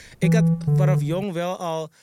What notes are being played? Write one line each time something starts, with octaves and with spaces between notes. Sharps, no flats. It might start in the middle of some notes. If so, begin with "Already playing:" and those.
E3
D3